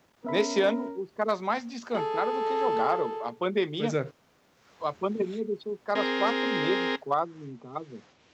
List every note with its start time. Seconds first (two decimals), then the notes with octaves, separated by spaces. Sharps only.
0.24 B3 C#4 A#4 E5 B5
1.92 G#4 A4
5.95 C4 G#4 A#4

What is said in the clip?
Nesse ano, os caras mais descansaram do que jogaram. A pandemia, é. a pandemia deixou os caras quatro meses quase em casa.